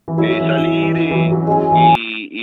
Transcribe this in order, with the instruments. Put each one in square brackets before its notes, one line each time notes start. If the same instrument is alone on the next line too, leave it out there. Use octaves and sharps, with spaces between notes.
[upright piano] E3
[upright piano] F#3 [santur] G#3 E4 C#5 E5
[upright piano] F#3
E3
E3
E3
F#3
F#3
[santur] G#3 C#4 G#4
[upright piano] E3
F#3